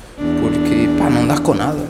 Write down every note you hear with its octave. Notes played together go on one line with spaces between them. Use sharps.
E2 D4